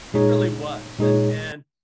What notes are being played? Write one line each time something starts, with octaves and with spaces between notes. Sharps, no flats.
A#2 G#3 D#4 G#4 C#5
A#2 G#3 D#4 G#4 C#5